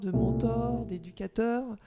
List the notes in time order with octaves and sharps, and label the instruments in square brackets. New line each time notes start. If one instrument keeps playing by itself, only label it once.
[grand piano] C2 A#2 A3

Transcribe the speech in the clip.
de mentor, d'éducateur